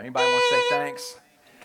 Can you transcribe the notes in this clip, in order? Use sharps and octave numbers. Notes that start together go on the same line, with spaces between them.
B4